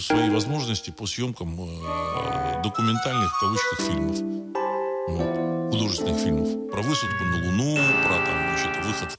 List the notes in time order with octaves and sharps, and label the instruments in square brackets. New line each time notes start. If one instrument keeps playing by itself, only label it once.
[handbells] D#4 A#4 G5
[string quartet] D4 D#5 C#6
[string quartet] C#3 [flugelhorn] B3
[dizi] E6
F#5
D#6
C#6
B4
[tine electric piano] G3 D4 E4
G4 C5 G#5 A5 B5
E3 B3 E4 F4 C5 D5
A3 C4 D4 A4
[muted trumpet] C#5
[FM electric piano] G2 A#2
[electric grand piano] A1 C#3 D4 [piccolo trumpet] G4 [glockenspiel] E7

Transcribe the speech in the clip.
свои возможности по съемкам э, документальных, в кавычках, фильмов. Вот. Художественных фильмов. Про высадку на Луну, про там, значит, выход в